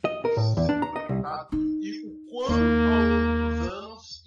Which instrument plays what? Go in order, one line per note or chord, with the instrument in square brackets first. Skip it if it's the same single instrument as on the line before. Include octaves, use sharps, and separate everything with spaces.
[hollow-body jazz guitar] D#5
A#4
A2
E2
D4
A#5
D#5
C2
[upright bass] D#4
[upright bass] D#2 [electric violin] A#3